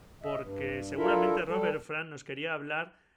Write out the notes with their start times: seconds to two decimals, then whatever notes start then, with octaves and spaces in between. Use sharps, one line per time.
0.23 D#5 E5
0.39 G2
0.97 D4 E4 F4 A4 A#4 E5
1.49 G3 A4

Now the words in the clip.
porque seguramente Robert Frank nos quería hablar